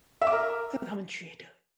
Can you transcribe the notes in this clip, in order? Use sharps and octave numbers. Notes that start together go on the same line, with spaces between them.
E5
D6
A#4